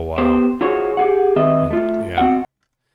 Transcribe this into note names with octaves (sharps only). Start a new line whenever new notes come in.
B3 G4 C5
F4 F#4 G#4 C5 C#5
G4 G#4 F#5
D#3 C4 B4 D#5 E5
A3 F4
C4 F#4 F#5